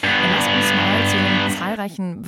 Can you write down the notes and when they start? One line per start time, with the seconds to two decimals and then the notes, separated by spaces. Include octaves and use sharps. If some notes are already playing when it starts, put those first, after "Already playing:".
0.04 G2 B3